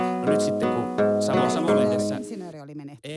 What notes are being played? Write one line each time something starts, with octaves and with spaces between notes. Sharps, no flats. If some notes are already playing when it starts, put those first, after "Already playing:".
Already playing: F#3 B3
G#2
F#3 B3
G#2
F#3 B3
G#2